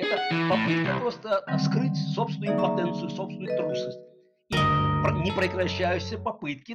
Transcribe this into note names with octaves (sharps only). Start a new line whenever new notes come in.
G#4
F#5
E3
A2
E3
C2
D3 D#3 F#3 G3 C4
F#3 A#3 D#4 G#4 D5 E5
E5 A#5 C#6
A4 B4 D#5
F#4 D#5
F#1 D2 G2 A#4 D#5
F#2 A4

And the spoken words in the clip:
это попытка просто скрыть собственную импотенцию, собственную трусость и непрекращающиеся попытки